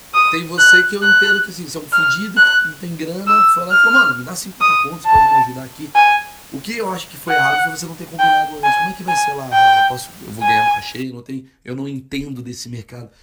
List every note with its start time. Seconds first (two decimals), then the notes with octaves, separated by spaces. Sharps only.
0.14 D#6
0.58 F#6
1.03 F#6
1.93 F6
2.37 F#6
3.27 E6
3.72 F6
4.61 D#6
5.06 A5
5.95 G#5
7.29 F#5
8.19 G5
8.64 G#5
9.08 G#5
9.53 G5
10.43 G#5